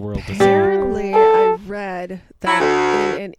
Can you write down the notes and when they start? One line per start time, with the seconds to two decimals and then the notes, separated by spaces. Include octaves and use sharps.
0.40 G3 G4
1.14 A4
2.46 F#3 E4
2.60 D2